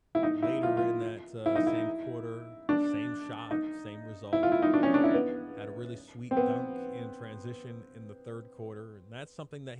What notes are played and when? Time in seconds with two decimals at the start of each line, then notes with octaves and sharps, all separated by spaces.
0.15 E4
0.23 D#4
0.42 E4
0.63 F4
0.77 F4
1.46 E4
1.56 D#4
1.67 E4
2.69 D4
3.51 D#4
4.33 E4
4.43 F4
4.52 E4
4.62 D#4
4.74 D4
4.83 C#4
4.94 D4
5.04 E4
5.14 B3
6.31 C4
6.37 B3